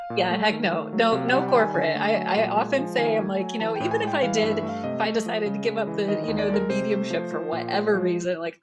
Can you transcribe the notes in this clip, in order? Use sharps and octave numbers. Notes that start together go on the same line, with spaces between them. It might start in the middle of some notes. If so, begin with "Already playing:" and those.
Already playing: F5
A#2
A3
D#3
A3
F#3
C3 F5
G3 F#5
D#3 G5
G#5
D3 G#5
A3
F#3
A#2
G#3
F3
D#3 G#5
A3
F#3
E3 A5
A2 G5
G#5
G#3
G5
E3 F5
E5
G2
E5
A3
F5
C3 D#5
A3
F3
C#3
G#3
E3
D#3 D#5
D#2 D#5
D5
G#3 A#4
C3 C5
A3
F3
F3
A#2
G#3
F3